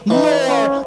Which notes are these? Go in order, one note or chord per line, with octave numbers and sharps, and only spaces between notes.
E3 D#4
C#4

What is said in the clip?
more